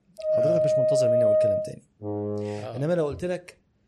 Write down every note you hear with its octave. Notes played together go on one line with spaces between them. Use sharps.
D#5
G#2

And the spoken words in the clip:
حضرتك آه. مش منتظر مني أقول كلام تاني. آه. إنما لو قلت لك